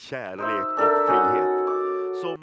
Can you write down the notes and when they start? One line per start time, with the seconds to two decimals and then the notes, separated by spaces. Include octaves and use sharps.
0.38 D#4 C5 E5
0.77 D4 A4 A#4 E5
1.07 C#4 D#4 F#4 F#5
1.67 D6